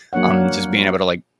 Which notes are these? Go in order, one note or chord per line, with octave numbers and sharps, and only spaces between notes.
F#3 A#3 D4 C#5 F#5